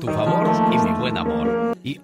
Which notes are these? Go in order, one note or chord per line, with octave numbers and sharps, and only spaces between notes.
D#3
F3
A#3
A3
A#3
A#3